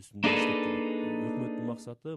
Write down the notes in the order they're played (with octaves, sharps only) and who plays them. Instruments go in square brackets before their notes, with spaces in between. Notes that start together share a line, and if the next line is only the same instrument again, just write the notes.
[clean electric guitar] A#3 D4 D#4 G#4 A4 B4